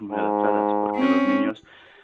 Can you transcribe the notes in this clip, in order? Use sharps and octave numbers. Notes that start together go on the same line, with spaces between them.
G#2
C4 C#4